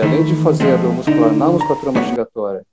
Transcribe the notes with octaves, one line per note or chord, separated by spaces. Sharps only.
D#3 E3 A3
F3 G#3 A3 C4
D3 D#4
A#5
A3 B3 F#4 C#5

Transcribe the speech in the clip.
além de fazer a dor muscular na musculatura mastigatória,